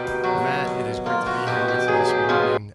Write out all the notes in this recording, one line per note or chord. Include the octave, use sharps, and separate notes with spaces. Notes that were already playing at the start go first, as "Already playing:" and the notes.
Already playing: B2 A#3 G4
F#3 F#4
B2
A#3 F4
F#4
B2 G4
G4
F#3 G#4
G4
B2 F4